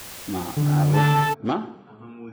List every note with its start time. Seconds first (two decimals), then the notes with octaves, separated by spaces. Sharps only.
0.57 D3
0.95 A4